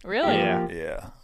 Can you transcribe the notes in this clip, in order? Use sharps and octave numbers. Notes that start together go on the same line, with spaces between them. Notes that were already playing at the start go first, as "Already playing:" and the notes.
F3 A#3 G4